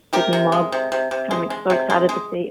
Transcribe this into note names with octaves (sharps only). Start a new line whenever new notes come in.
C3 G4 A#4
C3
G#3
C3
C3
C3
G#3
G#3
C3
G#3
G#3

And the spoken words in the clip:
Sydney mob. I'm so excited to see